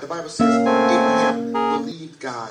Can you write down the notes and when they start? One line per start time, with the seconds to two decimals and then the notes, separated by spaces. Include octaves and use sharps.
0.40 A#3 C#4 E5 F5
0.66 A3 C4 G#5
1.54 G#4 A#4